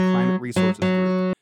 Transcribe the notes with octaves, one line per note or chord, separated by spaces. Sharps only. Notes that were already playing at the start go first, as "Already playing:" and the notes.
Already playing: F#3
F#3
F#3